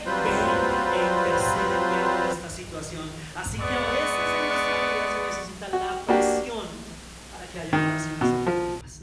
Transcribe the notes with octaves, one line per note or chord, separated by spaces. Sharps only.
F#3 G3 C4 F4 B4 C5
G#3 B3 B4 D5 C#6 D#6
F#4
A#3 D4 F#4 G4
D#3
B2
F3